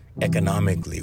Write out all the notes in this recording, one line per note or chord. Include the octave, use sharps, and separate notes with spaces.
E2 G2 C3 E3